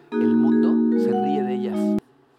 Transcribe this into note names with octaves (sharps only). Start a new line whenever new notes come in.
A#3 D#4 F#4 G#4
G#4
G#3 F#4 A#4
F#5
G#3 D#4 F#4 D#5